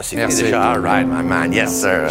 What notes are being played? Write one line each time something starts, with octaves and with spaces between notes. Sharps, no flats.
D4
C4 F4
E2
B2 C4
E2
A3